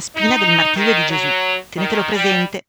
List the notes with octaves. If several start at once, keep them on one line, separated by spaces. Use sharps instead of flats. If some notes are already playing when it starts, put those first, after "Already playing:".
D#4
D#3
F#3
D#3
G3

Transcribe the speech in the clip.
spina del martirio di Gesù. Tenetelo presente